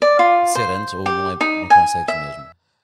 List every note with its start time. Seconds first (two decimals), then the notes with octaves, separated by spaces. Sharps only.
0.02 D5
0.19 F4
0.55 C5
1.06 G4
1.41 D#4
1.70 G#5
2.08 E5